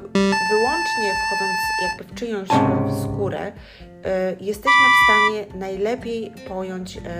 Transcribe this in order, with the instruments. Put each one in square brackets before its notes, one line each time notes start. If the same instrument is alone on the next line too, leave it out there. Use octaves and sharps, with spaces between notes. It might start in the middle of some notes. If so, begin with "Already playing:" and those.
[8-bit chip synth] G3
A5
[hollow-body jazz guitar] C#2 G#2 C3 C#4 G#5 A5
[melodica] B5 D6